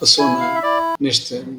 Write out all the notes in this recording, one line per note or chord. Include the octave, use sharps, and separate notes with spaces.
E4 G#5
F5
E5
E4 D5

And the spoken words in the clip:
passou na, neste,